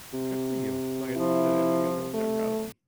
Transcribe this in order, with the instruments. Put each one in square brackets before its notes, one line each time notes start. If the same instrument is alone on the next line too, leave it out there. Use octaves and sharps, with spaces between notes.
[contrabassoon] C3
[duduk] F3 [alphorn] E4
[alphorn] A3